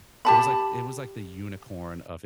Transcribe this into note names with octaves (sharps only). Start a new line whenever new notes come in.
G4 A5 B5